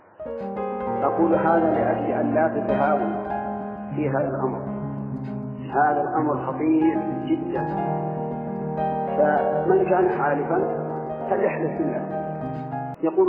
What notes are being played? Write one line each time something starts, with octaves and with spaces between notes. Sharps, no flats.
D#5
A#3 A#4 C#5
G3
G3 G#4 C5
A#3
C5
A#2 G4 A#4
C#5
A#3 G#4 C5
G3 A#4 C#5
G3 C5 D#5
A#3 G5
F5
A#2 D#5
A#2 C#5 F5
A#3
A#2
A#2
A#2
G3
G#3 D#5 G5
G#3
G#3
G#3
G5
G#3 F5 G#5
G#3
G#3
G#3
C#3
C#3
C#3
G#3
G#3
G#3
C#3
G#3
C3
G#3
C3
C3
G5
C3 F5 G#5
F3
F3
C3
C3
C3
F3
F3 G#5
G#3 D#5 G5
C3
C3
F3
D#3 G#5
G3
F5 G#5
D#3
D#3
A#3
A#3
G3
D#3
G3 D#5 G5
A#3
G3 C#5 F5
G3
G3 A#4 C#5
D#3
G3
D#3
A#3
D#3
D#3
A#3
A#4
A#3 G#4 C5
D#3
A#3 G4 A#4
D#3 D#5
A#3 C#5 F5
A#3
D#3
G3
F5
D#3 D#5 G5
G3
D#3 D#5 G5
D#3
C3 D#5 G5
C3
C3 F5 G#5